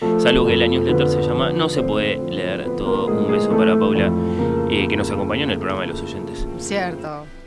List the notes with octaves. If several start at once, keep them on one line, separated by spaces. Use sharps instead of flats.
F3 A3 A4
F2
D3 B3 B4
F2
A2 C4 C5
F3
F3 B3 B4
A#3 A#4
A2 G#3 G#4
G#3 G#4
E3 A3 A4
F2
C#3 A#3 A#4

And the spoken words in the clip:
salvo que la newsletter se llama No se puede leer todo. Un beso para Paula. Eh, que nos acompañó en el programa de los oyentes. Cierto.